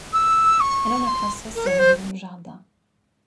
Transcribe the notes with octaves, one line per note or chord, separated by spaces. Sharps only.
E6
C#6
C6
A#4
C#5
C5